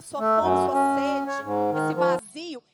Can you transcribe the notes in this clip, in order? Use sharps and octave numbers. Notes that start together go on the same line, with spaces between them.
A3
F#2
C#4
C#5
G#2
D#3
F3